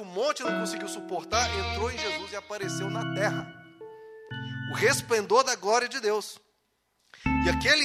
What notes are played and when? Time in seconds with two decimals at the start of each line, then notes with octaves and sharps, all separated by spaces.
0.45 F#3 E4
1.33 E2 A#3
1.98 D#4
2.62 C3 E3 E4 F5 C#6 F#6
3.81 A4
4.31 A2 C3 A5 F#6
7.26 D2 C4 A4